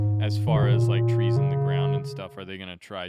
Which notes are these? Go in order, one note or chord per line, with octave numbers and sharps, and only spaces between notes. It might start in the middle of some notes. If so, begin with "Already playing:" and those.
Already playing: G#2
D#3
C#3
B2
A#2
C#3